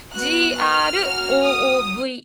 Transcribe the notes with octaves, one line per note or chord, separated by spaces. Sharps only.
B3 F#4 F#6
F6
A#3 C#4 F#4
D#6